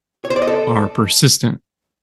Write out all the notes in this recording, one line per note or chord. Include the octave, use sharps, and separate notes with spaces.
C#5
C5
D5
D#5
A4